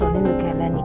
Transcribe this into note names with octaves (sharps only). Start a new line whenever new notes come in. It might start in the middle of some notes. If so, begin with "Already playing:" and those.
G#4
D4
C4